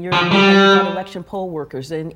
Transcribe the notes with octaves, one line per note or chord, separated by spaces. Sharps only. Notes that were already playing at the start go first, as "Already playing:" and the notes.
F3
G3